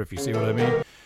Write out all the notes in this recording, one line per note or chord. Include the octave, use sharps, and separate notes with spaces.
C#3
E3 A4
B2 D#3 G3 A#3 B3 A#4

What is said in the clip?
If you see what I mean,